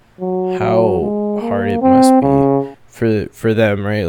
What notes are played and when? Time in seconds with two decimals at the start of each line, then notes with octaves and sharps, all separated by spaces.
0.20 F#3
0.60 F#3
1.01 G#3
1.41 A#3
1.82 C4
2.22 C#3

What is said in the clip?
how hard it must be for for them, right?